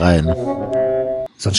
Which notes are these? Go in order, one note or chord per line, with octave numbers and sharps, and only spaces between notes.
C3
B2
C#4
G#2
C3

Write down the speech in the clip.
rein. Sonst